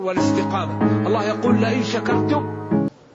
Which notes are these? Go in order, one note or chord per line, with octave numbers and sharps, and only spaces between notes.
G#1 G#2 D#3 G#3 C#4
A2 G#3 D#4
A2 G#3 B3
G#2 D#3 A3 D#4 F#4
C#3 E3 G#3 C#4